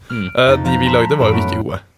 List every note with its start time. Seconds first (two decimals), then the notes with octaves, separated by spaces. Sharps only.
0.10 F6 D7
0.47 F2 D#4 A6
0.64 F3 F5 A#5 G6
0.85 A5 A#5 C6 A#6 B6 E7
1.19 F#2 A2 E4 A4 D7
1.31 F#3 A3 B3 F#4